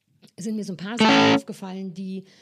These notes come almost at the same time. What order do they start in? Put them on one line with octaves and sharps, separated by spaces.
A3 A4 C#4